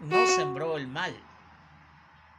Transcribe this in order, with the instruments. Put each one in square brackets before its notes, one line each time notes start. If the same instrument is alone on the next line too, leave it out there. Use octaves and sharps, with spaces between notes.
[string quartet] F#4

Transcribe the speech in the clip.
no sembró el mal.